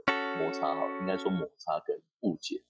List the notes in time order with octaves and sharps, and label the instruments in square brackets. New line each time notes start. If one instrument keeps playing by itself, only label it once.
[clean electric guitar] C#4 F#4 A4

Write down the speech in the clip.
摩擦。好了，应该说摩擦跟误解。